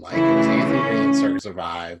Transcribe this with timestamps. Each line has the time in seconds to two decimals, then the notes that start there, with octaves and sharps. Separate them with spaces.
0.12 C#3 E3 A3 E4
0.67 C#4